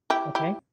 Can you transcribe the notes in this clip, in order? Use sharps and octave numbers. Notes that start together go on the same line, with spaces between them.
E4 G4
E4 G4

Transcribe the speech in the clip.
Okay.